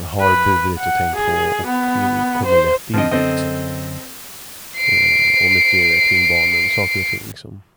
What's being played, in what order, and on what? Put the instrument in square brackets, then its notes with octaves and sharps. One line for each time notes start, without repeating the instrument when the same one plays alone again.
[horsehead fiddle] B4
F#5
G#4
B3
C5
[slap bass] G#2 D3 [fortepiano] F3 C4 D#5
[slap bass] F#2 D3 [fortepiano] C4 A4 D#5
[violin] C7 D7